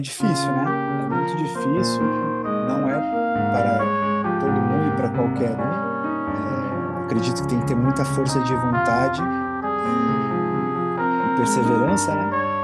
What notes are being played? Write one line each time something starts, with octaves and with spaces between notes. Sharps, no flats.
C#3 F4
C#3
A#3 G4
C#3
F3 A#4
F3
A#3 C5
A#2
D#3
D#3
G#3 D#5
C4
D#4 F5
A#3
G#2
G3
G#3 C#5
G#3
F3 G4
G#2
A#3
C3
C3
G3
G3 C#4
A#3
D#4
G2
C3
F3
F3 C#4
F3
C#2
C#2
C3 C#4
C#2
C4 D#4
F2
C3 F4
F2
C4 G4
C4
G3 G#4
C4
C3
F3
C3
F3
C4 A#4
C4
G#3
D#4
G2 A#4
G3
G3 C#5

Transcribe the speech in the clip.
difícil, né? É muito difícil. Não é para todo mundo e para qualquer um. É, acredito que tem que ter muita força de vontade e, e perseverança, né?